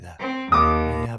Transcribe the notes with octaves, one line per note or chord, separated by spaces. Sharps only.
C4
D#2 D6 D#6